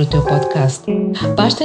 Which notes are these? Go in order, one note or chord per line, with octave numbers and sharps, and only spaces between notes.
B1 B4
F#4 G4 C5 G5 G#5
F#3 G#3
A2 D#3 C#5
A#2 G3 A3 C#4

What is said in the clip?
o teu podcast. Basta